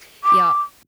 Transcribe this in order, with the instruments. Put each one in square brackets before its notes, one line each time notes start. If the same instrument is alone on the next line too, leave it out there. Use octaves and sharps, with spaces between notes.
[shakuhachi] D6